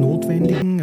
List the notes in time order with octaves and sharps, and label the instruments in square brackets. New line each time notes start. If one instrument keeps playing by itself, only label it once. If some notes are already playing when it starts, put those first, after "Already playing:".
Already playing: [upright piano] C3 F3 A3
D3 F#3 B3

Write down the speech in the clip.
notwendigen.